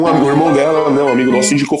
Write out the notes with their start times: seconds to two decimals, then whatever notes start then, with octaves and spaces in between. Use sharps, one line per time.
0.05 C#4 D#4 C#5 F5 G5 G#5
0.45 B4 C5 G5 D6 G6
0.75 A4 B5
1.07 F#6 C7 D#7
1.30 G#3 B6 D7